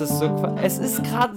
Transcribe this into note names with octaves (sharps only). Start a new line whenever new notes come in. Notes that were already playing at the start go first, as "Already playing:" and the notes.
Already playing: D4
D3
G3
A3
C4
A3
D3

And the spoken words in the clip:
ist so, es ist gerade